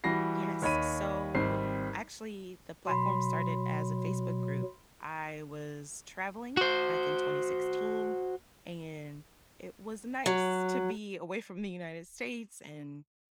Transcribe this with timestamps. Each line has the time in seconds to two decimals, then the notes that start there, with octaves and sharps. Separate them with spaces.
0.04 E3 G3 F#4 A#6 C7
0.62 D#2 C#5 D#5 B5 D#7
1.35 G#1 G3 C4 C7
2.87 B2 F#3 B5 C6
6.57 F#4 C5
10.26 F#3